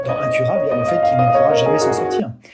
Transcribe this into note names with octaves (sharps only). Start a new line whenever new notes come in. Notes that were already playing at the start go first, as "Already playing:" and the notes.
Already playing: C#5
D#5
C#5
D#5
F5
F5
D#5
C#5
A#4
G#4
F#4
F#4